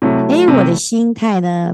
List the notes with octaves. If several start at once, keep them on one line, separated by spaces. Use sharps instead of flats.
C3 F#3 A3 E4
C3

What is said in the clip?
哎，我的心态呢？